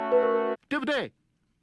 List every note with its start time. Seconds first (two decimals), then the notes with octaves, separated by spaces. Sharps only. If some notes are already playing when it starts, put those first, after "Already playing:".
Already playing: A3 C#4 F#4
0.12 B4
0.23 A#4